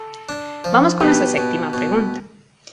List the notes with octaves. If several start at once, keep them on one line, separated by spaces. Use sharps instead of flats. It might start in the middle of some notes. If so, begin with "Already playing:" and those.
Already playing: A4
D4
F3
B2 G4 B4
B2
B2